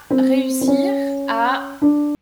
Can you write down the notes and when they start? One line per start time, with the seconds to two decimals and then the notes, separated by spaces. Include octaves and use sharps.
0.10 C4
0.61 C4
0.68 C#4
1.82 D4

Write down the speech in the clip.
réussir à